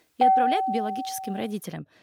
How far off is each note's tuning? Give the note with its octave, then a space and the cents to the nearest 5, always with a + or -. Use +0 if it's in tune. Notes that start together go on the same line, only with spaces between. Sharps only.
G5 -45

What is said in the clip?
и отправлять биологическим родителям.